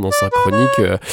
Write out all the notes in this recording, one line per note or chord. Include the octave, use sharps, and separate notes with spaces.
D5
B4
C#5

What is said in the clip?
dans sa chronique,